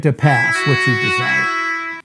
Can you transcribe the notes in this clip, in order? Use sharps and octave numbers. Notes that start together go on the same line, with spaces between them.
E4
F#4
E4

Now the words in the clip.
to pass what you desire.